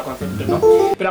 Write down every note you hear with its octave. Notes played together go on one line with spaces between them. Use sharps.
F#2
G#2
F4
A4
G4